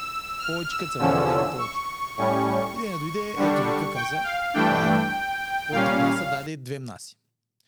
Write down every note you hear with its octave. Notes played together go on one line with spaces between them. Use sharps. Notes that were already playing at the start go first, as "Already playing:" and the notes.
Already playing: E6
F6
E6
E2 D3 F3 C#4 E6
C#6
A2 G3 C#4 C#6
D3 G3 D4
G5
F5
G2 E3 A3 D4 G5
A#2 G3 C#4 F5